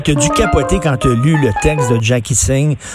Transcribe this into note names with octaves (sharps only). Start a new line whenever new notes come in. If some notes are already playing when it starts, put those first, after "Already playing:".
D4
D#5
F5
C5
D#5
A5
G#5
B4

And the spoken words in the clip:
Tu as dû capoter quand tu as lu le texte de Jackie Singh.